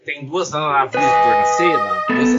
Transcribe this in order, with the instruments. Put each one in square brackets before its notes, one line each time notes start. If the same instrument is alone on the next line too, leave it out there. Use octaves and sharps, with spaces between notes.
[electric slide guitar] B4 G#5 [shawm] D#5
[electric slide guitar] B3 A4